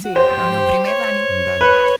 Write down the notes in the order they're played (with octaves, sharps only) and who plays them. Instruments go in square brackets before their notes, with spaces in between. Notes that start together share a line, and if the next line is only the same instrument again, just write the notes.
[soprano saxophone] F#4
[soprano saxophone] G4 [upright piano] C5
[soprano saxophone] C#5
[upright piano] B4